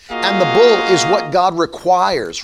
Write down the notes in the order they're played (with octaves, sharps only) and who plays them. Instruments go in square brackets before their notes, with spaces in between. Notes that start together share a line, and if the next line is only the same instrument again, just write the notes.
[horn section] A#3 F4 F#4 G#4 D#5 F5